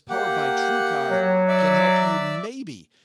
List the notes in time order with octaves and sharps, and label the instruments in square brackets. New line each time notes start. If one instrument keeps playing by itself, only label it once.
[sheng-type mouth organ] A#3 G4 F#5
[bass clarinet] F#3
[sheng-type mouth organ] D5 E5